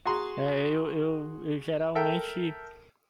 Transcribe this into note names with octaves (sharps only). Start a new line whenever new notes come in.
F#4 G#4 A#5 C6
A4 A#4 E5 G5